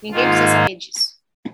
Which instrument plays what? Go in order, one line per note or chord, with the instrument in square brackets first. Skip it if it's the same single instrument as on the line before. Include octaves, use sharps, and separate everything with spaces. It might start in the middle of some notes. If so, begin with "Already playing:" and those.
[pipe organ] G#2 D#3 A#3 D#4 F4